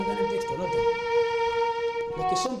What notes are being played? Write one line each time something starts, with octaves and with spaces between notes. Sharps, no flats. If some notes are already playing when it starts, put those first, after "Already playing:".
Already playing: A#4
A#4
F#4